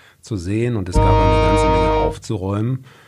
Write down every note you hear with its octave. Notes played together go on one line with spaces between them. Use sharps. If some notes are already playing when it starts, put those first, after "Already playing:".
G#1 D#4 A#4